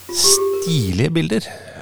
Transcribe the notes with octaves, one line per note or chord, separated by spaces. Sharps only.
F4
G4
G#4
G4
A#4
A#4